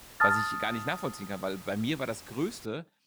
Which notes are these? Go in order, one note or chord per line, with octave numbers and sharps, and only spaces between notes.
A5 D#6 F6 A6